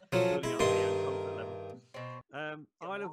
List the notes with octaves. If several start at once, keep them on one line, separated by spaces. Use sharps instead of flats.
F3 F#3 C#4 A4 F5
G#3 A#3 E4
G2 D#3 A4 A#4 E5 C6
B2 C4